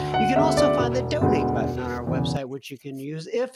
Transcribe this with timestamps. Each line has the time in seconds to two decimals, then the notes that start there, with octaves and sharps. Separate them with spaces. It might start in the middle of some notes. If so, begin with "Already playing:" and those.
Already playing: D2
0.14 F#5
0.36 D3 G#3 B3 E5
0.57 D5
0.79 E1
1.22 D2 D3 G#3 B3
1.65 E1
2.07 E2 C#3